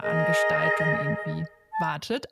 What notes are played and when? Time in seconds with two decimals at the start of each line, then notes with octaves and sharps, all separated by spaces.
0.02 G#4 A#4 D#5
1.73 A5